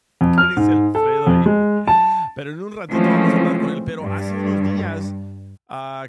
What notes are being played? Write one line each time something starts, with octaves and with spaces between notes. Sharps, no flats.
F2
F6
G#2
A4
F2
G#3
A5
E3 F3 G#3 A3 C4 C#4
G2